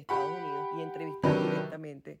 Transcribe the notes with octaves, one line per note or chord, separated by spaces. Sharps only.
G4 F#5 B5
C3 D#3 F#3 D4 B4